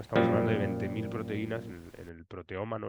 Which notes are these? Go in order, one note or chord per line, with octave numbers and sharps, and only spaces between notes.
F#2 A#2 F3 G3